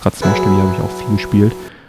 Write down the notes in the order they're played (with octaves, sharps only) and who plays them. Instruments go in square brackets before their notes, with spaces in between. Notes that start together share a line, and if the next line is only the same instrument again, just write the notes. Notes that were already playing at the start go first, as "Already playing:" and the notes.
[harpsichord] F#3 E4 G#4 B4